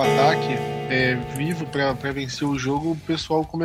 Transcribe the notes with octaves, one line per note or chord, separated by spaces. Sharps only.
A#2 D3 F3 A3 G#4